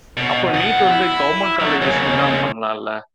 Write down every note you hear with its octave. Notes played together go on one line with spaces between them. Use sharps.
B2
E2 F#5
E4
E2 F#3
D#2 C#3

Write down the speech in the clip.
அப்போ நீட் வந்து கவர்மெண்ட் காலேஜஸ்க்கு இல்லாம பண்ணலாம்ல?